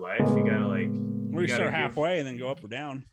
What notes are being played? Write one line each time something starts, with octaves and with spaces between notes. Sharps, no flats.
A2 C#3 G#3 A#3 B3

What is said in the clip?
life. You gotta like or you, You gotta start give- halfway and then go up or down.